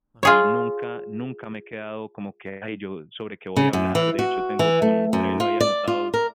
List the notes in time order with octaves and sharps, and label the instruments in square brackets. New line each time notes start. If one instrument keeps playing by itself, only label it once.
[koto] F4 G#4 C#5
[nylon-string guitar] C#3
F#2
E3
F#4
E3
A3
F#2
F4
D5
F4
A#4